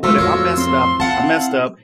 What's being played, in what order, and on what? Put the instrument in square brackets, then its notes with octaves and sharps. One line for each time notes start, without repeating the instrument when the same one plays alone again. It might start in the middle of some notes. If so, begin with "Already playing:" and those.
[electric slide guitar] G#3 A3 F#4 [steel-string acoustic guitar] B3 F4 [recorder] E6
[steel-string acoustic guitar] F2 A2 F4 [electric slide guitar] F#4 A#4 C#5
[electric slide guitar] C4 [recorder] C6
[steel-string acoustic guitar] E4 F#5 A5 [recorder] F5